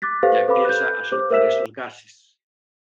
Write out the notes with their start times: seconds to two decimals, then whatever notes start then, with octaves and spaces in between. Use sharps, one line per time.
0.02 D6 F#6 A6 B6
0.23 G4 A4 B4 C5 F5
0.48 A4 B4 F5 B5 D6
0.65 F#6 G6
1.12 G4 C5 D6
1.30 A#4 C5 E5 E6 B6 E7